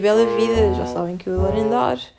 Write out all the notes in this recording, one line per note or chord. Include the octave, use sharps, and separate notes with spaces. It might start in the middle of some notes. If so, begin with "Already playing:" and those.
A#2
E2 B2
F2 C#3
F#2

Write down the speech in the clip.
bela vida, já sabem que eu adoro andar,